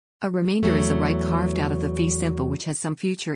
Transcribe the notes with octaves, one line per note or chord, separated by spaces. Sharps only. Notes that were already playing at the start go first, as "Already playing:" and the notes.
E2 F#3 A3